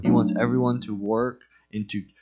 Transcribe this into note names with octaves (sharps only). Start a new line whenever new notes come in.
F#3 A3 D4 D#4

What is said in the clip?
He wants everyone to work and to